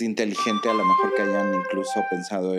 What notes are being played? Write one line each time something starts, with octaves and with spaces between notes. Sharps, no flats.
D6
C6
G4
C5
G5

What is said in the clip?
inteligente a lo mejor que hayan incluso pensado